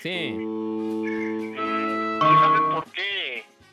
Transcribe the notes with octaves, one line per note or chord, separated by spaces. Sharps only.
A2
A2 E5
F#1 D#3 C#6